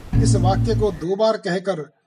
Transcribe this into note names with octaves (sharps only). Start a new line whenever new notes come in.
A1 A#2